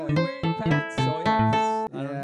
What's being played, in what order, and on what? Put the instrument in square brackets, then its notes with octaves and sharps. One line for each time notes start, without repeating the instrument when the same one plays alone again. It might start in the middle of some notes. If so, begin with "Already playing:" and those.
[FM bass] D3
[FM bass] E3 [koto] C5
[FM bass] E3 [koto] A4
[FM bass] E3
[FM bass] D3 [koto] E4
[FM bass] C3 [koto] A4
[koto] A3
[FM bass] A2
[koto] A4